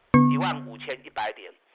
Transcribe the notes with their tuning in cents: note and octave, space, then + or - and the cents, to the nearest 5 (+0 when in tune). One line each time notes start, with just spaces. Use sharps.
D3 -35 B3 +0 C#6 -30